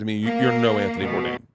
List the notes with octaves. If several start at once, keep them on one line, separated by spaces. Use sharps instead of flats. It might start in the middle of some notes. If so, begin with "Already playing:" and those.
A#3
B2